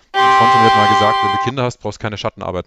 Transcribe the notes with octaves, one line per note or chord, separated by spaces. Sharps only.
G4 C6